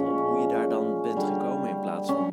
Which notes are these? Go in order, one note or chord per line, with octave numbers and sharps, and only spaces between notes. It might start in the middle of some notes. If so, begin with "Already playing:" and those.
Already playing: A#2 F3 G#3 C#4
D3 G3
C#4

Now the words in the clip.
op hoe je daar dan bent gekomen. In plaats van